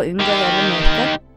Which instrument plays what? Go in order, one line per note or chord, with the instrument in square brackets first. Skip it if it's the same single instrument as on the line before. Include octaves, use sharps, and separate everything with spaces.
[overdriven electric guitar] D#3 G4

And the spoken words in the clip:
å unngå hele møtet